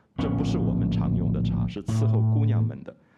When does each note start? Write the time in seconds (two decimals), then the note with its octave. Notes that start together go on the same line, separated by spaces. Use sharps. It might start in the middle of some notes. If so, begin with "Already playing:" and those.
0.18 D1 A#1 B3 C#4
1.88 A2